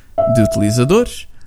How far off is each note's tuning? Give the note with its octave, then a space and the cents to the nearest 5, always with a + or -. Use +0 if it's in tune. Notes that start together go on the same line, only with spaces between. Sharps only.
E5 -5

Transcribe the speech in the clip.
de utilizadores